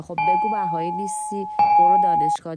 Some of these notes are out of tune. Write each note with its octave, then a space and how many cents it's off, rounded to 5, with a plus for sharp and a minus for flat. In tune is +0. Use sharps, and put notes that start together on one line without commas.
G#5 +40
G#5 -5